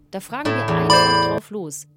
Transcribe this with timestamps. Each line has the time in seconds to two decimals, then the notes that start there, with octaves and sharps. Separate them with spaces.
0.45 A2 E4
0.68 E2
0.90 C5 D5 B5